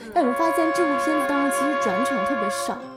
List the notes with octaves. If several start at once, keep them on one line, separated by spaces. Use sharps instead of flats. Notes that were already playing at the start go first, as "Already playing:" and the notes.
F4 C#5